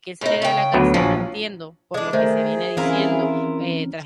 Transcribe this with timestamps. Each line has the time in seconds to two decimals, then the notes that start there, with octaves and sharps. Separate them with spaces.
0.21 A2 D#4
0.42 C#3 G5
0.73 D2 F#3 B3
0.94 A#1 F3 F#3
1.94 G#3 D4 D5
2.13 D#3 A3 G#4 C5 E5
2.77 E3 C4 C#4 E4 F4 A#4